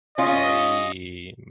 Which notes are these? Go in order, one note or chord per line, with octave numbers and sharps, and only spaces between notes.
C#4 F4 D#5